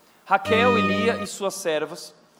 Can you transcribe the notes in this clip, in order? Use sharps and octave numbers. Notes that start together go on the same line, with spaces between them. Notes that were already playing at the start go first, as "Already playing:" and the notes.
G2 D#5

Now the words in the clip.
Raquel, Elia e suas servas.